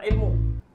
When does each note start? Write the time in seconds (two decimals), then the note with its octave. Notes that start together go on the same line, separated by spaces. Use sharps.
0.10 A1